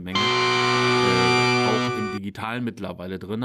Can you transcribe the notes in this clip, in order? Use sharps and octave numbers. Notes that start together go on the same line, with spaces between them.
B2 F#4 C6 D6